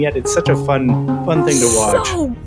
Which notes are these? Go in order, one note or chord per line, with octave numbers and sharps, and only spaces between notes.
G#4
C#3
C#3
C4
F4
C5
C5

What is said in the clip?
yet it's such a fun fun thing to watch. So